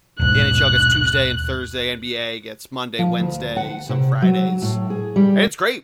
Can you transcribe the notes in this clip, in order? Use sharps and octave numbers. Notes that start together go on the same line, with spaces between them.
D#1 B1 G#2 F#6
F3
D2
F#5
C3
F#3
A2
G#4
G3